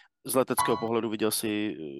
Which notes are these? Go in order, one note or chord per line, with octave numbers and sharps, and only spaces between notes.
B5 C#6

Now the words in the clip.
z leteckého pohledu viděl si eh,